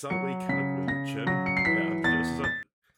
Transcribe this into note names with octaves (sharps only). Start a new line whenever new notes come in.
F#3 C#7
C#3 B6
C#3 A#6
F#3 A#6
C#7
C7
E3 B6
E2 A6
A6